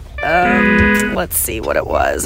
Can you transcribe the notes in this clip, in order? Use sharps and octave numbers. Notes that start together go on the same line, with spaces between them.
D5
G#3 B3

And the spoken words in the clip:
Um, let's see what it was.